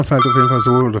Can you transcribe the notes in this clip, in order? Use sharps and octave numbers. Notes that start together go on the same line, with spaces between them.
D6 E6